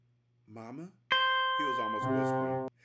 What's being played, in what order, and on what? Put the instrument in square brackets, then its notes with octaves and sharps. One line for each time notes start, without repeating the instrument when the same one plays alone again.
[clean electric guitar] C5
[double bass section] C3